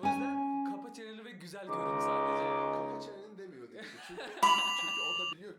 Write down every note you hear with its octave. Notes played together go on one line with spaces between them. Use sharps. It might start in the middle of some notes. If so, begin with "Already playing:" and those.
C#4 G#5
C#2 G#3 D#4 D6
B5 D6 F7 F#7